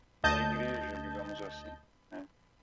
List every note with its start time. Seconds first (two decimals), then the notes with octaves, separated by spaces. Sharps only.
0.24 D2 D#5 A5 G6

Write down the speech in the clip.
da igreja, digamos assim. Né?